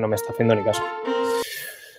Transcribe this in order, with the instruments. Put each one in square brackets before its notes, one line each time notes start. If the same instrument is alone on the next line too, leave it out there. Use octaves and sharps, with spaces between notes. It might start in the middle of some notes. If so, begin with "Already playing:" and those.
[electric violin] A#4
A4
[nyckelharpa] F4
[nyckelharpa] C4 [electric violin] A#4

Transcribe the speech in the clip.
no me está haciendo ni caso.